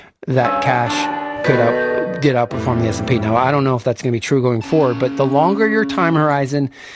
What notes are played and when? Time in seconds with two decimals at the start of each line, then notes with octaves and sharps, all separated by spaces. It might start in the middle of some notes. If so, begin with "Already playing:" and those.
0.41 G2 C#3 C#5 G#5 E6
0.86 D#2 D4 D5
1.44 B2 D#3 A4 B4 D5 D#5 G6
2.49 F2 A2 E3 G3
4.61 C#3 A5